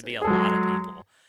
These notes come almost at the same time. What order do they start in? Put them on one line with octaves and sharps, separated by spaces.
G#4 A4 G#3 F#3